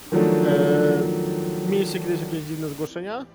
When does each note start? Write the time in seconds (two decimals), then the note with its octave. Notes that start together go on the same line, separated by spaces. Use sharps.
0.12 D#3 F3 F#3 A3 D4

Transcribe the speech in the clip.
E, mieliście kiedyś jakieś dziwne zgłoszenia